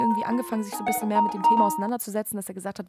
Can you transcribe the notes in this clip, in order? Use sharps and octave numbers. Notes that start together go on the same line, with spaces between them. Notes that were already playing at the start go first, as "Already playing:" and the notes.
Already playing: A#5
B4
F4
B4
D#4 G#5
F#5
B4
G#5
D#4 A#5
G#5
D#4
A#5
D#4 A#5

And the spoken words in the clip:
irgendwie angefangen, sich so ein bisschen mehr mit dem Thema auseinanderzusetzen, dass er gesagt hat,